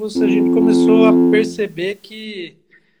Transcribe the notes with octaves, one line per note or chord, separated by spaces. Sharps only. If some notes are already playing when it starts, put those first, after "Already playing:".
F2
F2